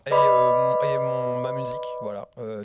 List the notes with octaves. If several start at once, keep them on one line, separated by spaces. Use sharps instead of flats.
B4 D5 D#5 B5